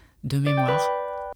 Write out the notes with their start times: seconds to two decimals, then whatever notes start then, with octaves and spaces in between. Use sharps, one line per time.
0.46 D5
0.57 G5
0.68 B4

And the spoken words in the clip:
de mémoire.